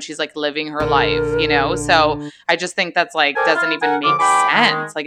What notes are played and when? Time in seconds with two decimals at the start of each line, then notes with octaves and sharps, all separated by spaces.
0.80 A#1 D3 A#4
3.36 A4 A#4 C5 D5 G5 G#5
3.55 E4 F4
3.82 A#4 F#5 G#5
4.04 F#2 D3 F3 F4 D6
4.19 D#2 G5 G#5 B5 D6
4.53 D#3 G#3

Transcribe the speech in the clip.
she's like living her life, you know? So I just think that's like doesn't even make sense. Like